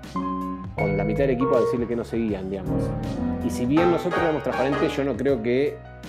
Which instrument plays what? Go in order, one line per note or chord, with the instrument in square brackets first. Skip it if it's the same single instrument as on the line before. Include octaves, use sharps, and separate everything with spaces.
[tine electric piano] F#3 C#4 C6
G1 D#3 B4 F5 C#7
A#4 C#6
[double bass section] F1 A#1 D#3 G3 C4 C#4
F2 F3 G3 B3
[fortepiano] B2 C4 A4 G5 E6
G#4 A#4 C#5 D#5 F#5 G5
D4 A#4 C#5 G5 G#5
D3 D4 G#4 D#5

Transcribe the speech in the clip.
con la mitad del equipo a decirle que no seguían, digamos. Y si bien nosotros éramos transparentes, yo no creo que